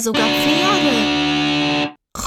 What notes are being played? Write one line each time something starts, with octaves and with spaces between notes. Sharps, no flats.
D4 F#4